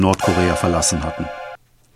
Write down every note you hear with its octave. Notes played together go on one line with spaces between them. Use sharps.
C5 D5 F5 F#5 G#5 F6